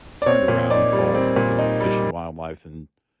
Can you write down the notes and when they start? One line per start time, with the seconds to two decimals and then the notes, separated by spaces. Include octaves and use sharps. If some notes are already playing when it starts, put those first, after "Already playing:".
0.22 D5
0.26 C4 C#5
0.48 A#2
0.70 D#4 D5
0.93 G3
1.14 C4
1.36 A#2
1.59 D#4
1.80 G3